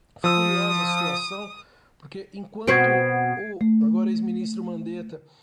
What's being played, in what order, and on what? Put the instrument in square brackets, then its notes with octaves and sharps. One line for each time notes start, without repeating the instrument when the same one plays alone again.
[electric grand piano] F3 E6 [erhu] D#6
[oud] B2 C4 F#4 [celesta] G#6 C7 D7
[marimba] A3